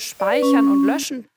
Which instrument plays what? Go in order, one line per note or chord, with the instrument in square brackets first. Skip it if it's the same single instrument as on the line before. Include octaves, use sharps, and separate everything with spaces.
[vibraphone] D5
B4
C#4